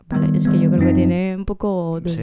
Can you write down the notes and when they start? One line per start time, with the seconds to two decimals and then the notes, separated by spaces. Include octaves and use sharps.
0.12 D#3 G3 B3
0.45 D#3 G3 B3
0.78 F#2 F#3 C4 D#4